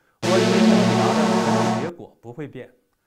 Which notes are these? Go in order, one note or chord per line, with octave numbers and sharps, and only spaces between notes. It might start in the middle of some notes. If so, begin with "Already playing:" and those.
A#2 F#3 A3